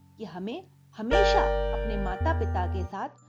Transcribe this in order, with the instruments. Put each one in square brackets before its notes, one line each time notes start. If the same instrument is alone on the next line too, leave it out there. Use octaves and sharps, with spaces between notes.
[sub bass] G1 [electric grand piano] A#4 D5 G5
[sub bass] E2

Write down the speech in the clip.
कि हमें हमेशा अपने माता पिता के साथ